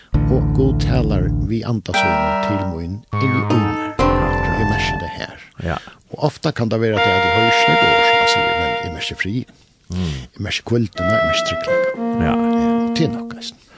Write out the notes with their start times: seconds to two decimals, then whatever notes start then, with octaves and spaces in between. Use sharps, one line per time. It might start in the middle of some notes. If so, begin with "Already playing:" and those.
0.14 A1 D2 D3
1.94 G3 A#4 E5 G5
3.13 G#2 C#6
3.50 D#4 A4
3.99 F1 G2 D3 C4 A5
6.95 A#4 F5
10.99 E5
11.68 C5
11.98 A#3